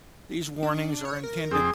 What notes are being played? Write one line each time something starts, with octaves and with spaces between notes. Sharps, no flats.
D4
C#5
A#4
F2 C4 G#4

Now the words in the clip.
these warnings are intended